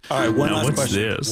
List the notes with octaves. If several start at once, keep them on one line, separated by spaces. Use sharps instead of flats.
D#2 G#2 B2 E4 C6 G6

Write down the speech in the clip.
All right, one Now, last question. this?